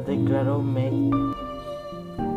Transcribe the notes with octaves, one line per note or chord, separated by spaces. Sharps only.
A#2 C#4 E4
A#2
A#2
A#2 C#4 E4